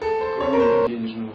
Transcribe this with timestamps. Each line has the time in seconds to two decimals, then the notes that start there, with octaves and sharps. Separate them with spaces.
0.02 A4
0.21 C5
0.40 C#5
0.53 A#4
0.60 C5